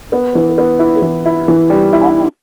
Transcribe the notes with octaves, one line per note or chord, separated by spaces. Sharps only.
B3
E3
B3
E4
E3
E4
E3
G3
E4